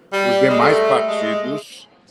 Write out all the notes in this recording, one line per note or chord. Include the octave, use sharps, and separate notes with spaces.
G3
G#3
A3
G#3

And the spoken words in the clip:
Os demais partidos